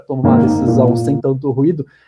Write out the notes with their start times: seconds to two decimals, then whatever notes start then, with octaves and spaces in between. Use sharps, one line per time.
0.23 G#2 D#3 A#3 D#4
0.67 A#2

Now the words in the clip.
tomar uma decisão sem tanto ruído,